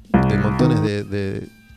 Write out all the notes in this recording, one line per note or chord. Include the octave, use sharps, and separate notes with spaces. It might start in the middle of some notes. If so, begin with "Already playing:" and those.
C2
D#3